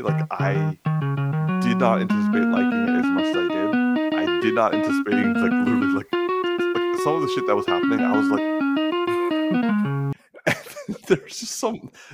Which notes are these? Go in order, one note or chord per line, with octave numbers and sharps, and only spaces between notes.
D#3
C#3
D#3
D#3
C#3
C#3
D#3
F#3
G#3
A#3
B3
A#3
B3
C#4
D#4
F4
D#4
B3
D#4
D#4
F4
F#4
D#4
C#4
B3
A#3
A#3
B3
B3
C#4
F4
F#4
F4
F4
F4
F#4
F4
C#4
B3
C#4
D#4
C#4
D#4
F4
F4
D#4
B3
A#3
G#3
C#3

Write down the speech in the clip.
Like, I did not anticipate liking it as much as I did. I did not anticipating like literally like like some of the shit that was happening. I was like, there's just some